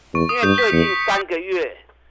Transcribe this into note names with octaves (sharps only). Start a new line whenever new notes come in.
E2 C#6
D#6
G2 G6
B6
E2 C#7
C#7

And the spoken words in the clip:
因为最近三个月，